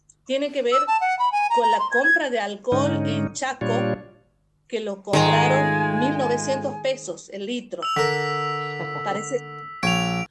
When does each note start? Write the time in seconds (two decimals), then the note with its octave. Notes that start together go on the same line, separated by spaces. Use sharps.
0.72 E6
0.88 A5
1.01 F#5
1.19 B5
1.32 G#5
1.50 A#5
1.62 A#5
1.79 C6
1.91 G#6
2.03 G#6
2.72 G#2 D3 C#4 D#4
3.61 A#2 G3 D4 F4 C#5
5.13 G#2 D#3 G#3 A3 F4 G#5 A#5
7.83 E6 F7
7.97 D3 A#4 B6
9.83 A#1 C#5 E5 D7 F7